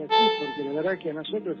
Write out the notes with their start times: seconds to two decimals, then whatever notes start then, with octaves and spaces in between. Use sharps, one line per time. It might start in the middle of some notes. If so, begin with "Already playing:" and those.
0.11 A4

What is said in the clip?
así, porque la verdad que a nosotros